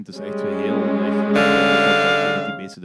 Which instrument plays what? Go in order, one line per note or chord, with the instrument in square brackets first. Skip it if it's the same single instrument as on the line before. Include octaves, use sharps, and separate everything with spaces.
[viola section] G3 G#3 C#4
[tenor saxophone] D3 [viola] F5